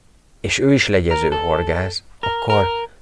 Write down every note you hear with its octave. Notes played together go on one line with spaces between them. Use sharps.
A#4
A4
A#4
A#4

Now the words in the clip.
és ő is legyező horgász, akkor